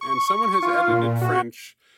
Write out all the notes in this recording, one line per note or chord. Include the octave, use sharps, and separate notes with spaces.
C#6
F4
A#2
F#4